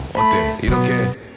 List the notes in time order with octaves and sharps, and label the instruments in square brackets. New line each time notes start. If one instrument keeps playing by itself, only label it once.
[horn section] A3 B5
[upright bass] B2 [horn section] F#3 B3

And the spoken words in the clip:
어때? 이렇게